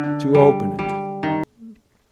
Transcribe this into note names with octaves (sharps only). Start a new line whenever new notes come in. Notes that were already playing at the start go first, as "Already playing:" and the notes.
Already playing: D3
G3
G3
D#3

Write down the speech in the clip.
to open it.